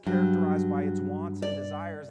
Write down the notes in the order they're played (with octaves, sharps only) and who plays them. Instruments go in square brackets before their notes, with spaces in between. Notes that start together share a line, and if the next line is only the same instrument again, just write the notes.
[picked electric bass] G2 [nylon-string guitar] F#3
[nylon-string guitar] D5